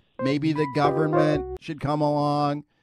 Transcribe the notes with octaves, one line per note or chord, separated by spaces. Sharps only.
C5
C#3
B5
F4 G4 B4 D#5
F4 C5 C#5 D#5
C2 F#4